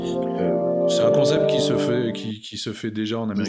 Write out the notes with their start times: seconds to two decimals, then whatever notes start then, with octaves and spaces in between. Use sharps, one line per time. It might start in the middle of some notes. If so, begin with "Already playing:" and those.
Already playing: C3 F3 A#3
0.12 C5
0.40 D5
0.70 D5
0.98 D3 G3 D4
1.27 D#5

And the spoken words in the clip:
C'est un concept qui se fait qui, qui se fait déjà en Amérique.